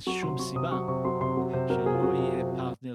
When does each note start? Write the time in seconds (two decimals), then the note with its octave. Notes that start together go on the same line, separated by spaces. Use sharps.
0.07 F#3 C#6
0.23 C3 C6
0.39 F#3 C#6
0.56 C3 D#6
0.72 F#3 C#6
0.88 C3 C#6
1.05 F#3 C6
1.21 C3 C6
1.37 F#3
1.53 C3 C5
1.70 F#3 A#4
1.86 C3 G#4
1.94 F4
2.02 F#3 F#4
2.19 C3
2.35 F#3
2.51 C3